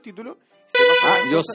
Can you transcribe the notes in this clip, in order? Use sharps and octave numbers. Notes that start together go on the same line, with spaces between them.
B4